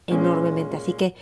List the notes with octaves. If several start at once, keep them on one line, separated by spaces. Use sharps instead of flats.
A#2 G#3 C#4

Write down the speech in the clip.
enormemente. Así que